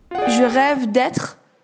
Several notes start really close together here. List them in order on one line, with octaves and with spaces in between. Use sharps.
F4 F#5 G#4 D5 G5